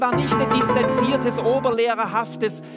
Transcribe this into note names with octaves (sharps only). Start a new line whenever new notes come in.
D2 F4
A3 A4
A3 A4
A4
A3 B4
C5
C4
B4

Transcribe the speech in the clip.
war nicht ein distanziertes, oberlehrerhaftes